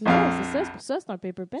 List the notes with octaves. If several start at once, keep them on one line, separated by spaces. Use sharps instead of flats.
A#1 F2 F5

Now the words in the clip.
Non, c'est ça. C'est pour ça, c'est un paper pen.